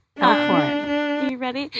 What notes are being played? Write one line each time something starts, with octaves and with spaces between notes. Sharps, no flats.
D4
D4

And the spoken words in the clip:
Go Um, for it. Are you ready?